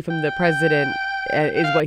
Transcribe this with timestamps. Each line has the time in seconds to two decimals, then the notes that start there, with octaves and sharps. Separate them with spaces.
0.10 G5
1.56 G5
1.64 F5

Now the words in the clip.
from the president uh, is what